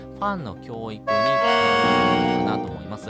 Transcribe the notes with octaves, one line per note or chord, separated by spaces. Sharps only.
C#5 E5
A#3 F#5
B1 G5